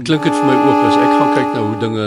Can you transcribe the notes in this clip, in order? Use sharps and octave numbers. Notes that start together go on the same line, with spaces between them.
D4 G#4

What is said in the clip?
klink dit vir my ook as ek gaan kyk na hoe dinge